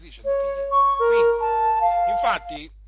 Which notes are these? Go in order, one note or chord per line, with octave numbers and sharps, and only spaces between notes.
C#5
C#6
A#4
A5
F5